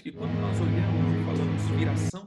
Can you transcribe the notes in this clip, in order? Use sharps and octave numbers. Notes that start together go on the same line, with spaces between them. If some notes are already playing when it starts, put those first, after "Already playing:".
E2 G#2 D#3 E3